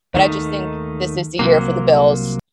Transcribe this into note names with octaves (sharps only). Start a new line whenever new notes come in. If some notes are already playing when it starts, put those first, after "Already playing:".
D#2 D#3 A3 D#4
C2 C3 F#3 A#3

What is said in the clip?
But I just think this is the year for the Bills.